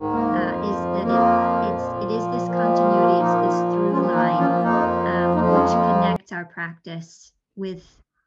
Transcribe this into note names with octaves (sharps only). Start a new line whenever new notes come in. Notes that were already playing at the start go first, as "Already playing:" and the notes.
Already playing: G#2 D#3
A#3
F2 F3
F2 F3 A#3
A#2 F3
A#2 F3 A#3
G#3
A#3
A#3
A#2 F3 A#3 D#4
A#2 F3 C#4 F4
A#3 D#4
C#4 F4
F2 F3 A#3 D#4
F2 F3 A#3 D#4
G#3 C#4
A#3
G#3